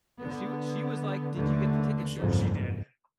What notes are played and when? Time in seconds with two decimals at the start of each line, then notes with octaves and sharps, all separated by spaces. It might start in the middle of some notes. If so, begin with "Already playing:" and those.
0.19 D3 B3
1.34 D#2 D3 E3 A3
2.19 F#1 C2 F2 G#2